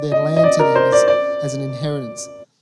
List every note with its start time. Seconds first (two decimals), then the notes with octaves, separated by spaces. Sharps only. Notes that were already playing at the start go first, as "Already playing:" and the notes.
Already playing: D5
0.12 D#5
0.37 D#5
0.44 D5
0.59 A#4
0.75 C5
0.92 D5
1.08 D5